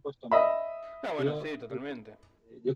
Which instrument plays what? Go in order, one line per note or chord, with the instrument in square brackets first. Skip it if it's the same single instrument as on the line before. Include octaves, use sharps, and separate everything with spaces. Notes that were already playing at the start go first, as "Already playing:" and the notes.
[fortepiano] D#5 E5 B5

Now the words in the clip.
puesto más. Ah, bueno, sí, totalmente. Yo,